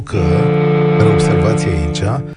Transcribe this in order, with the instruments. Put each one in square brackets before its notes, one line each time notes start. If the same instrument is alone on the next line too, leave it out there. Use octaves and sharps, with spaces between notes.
[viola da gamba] D3 F3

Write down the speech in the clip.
că, reobservați aici,